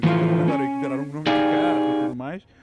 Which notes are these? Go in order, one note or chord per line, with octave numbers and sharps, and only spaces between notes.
A2 E3 F3 A3 F4
C#4
D#4 G4 G#4 D5 F5